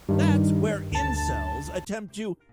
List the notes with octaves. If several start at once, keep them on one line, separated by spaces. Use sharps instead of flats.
G2 D#3
D2 A5